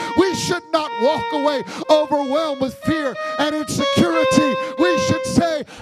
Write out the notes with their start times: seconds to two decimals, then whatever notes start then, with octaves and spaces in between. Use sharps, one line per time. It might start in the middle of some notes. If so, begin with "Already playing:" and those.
Already playing: A#4
0.85 A#4
1.85 C5
2.17 C#5
2.82 D#5
3.14 D#5
3.80 C#5
4.12 C5
4.78 C5